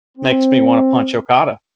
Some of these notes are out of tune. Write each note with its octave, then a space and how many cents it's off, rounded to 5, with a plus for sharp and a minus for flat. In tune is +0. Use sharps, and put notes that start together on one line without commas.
C4 +10